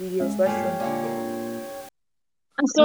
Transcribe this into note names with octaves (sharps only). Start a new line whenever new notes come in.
G#3 C#4 E5
G2 A#2 A3 G4 C#5 F5 G5 G#5
A#2 D3 C#4 D5 F5 A5
C4 A4 A#4